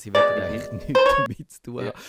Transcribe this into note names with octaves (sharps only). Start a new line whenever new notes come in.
B2 G#3 D5
C5
C#5